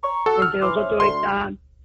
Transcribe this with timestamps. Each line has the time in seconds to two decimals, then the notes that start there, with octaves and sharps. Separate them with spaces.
0.03 A#5 C#6
0.26 F#4 A4 F#5 E6
0.42 F6
0.61 E3 C6 D6
0.75 C#4 C5 E5
1.00 D2 C6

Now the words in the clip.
entre nosotros están